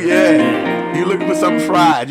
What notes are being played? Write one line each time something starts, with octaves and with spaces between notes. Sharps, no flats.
A#2 D#4
D#4
A#3 C4 F4
G4
F3 F4 A#4
F2
F2 D#4
A#3
D#3